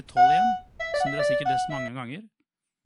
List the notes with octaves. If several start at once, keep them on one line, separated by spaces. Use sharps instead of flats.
F#5
E5
D5
F#5
E5
D5
F#5
E5